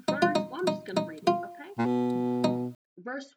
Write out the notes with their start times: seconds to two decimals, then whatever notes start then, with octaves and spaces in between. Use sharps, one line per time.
0.08 D#4
0.22 F4
0.35 D#4
0.67 D#4
0.97 D#4
1.27 F4
1.78 A#2
1.86 B2
2.44 D#4